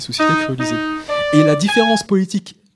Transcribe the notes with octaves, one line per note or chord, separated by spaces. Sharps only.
D#4
D#4
D5
G#5